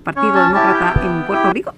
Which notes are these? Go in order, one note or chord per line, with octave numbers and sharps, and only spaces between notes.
C#4 C#5
A5
E4 G4 A5
G5
B3
E4 G4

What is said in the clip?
Partido Demócrata en Puerto Rico